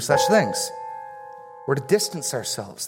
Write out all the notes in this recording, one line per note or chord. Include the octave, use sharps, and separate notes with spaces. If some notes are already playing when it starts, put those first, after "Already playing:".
B4 C5 G#5 A5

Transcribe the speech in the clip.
such things. We're to distance ourselves.